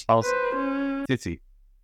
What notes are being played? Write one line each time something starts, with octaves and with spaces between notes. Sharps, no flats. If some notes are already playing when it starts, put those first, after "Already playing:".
B4 C5
C#4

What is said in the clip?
je pense. Tu sais,